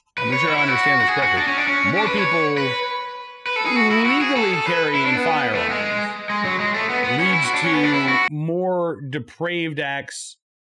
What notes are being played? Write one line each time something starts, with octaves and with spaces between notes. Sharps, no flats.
B4
C#5
E4
E4
F#4
F#4
G#4
F#4
D4
C#4
D4
C#4
D4
B4
C#5
B4
B4
A4
G#4
F#4
E4
F#4
G#4
A4
A4
B4
E4
D4
B3
A3
G#3
G#3
F#3
G#3
A3
B3
B3
C#4
E4
F#4
D4
C#4
B3
D4
E4
F#4